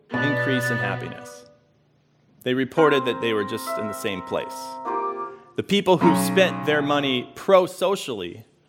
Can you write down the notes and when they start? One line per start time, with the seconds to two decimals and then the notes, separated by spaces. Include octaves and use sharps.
0.14 B2 B3 D5 A6
2.77 C4 A#4 C6
3.67 E5
4.85 A#3 F4 G4 D6
6.01 B1 C#4 A#5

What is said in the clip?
increase in happiness. They reported that they were just in the same place. The people who spent their money pro socially